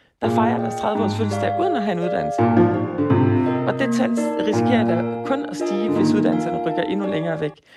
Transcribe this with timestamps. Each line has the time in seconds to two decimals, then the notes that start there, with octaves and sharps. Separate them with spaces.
0.23 A#2 G#4
0.59 D#5 G5
0.95 G#2 D#4
1.31 G4 D5 F5
1.67 G#4
2.02 D5 F5
2.38 A#2 D#4
2.57 F3
2.74 G4 C5
2.98 D3
3.10 C3 F4
3.46 A#4 D#5
3.81 A#3
4.17 D#4 A#4 D5
4.53 A#2 F4
4.88 A#4 F5 G#5
5.25 D4
5.60 F4 A#4 D#5 G#5
5.88 D3
5.96 D#3 A#3
6.32 F4 A#4 F5 G#5
6.68 D#4
7.04 G4 D5 G#5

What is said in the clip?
der fejrer deres 30-års fødselsdag uden at have en uddannelse. Og det tal risikerer der kun at stige, hvis uddannelserne rykker endnu længere væk.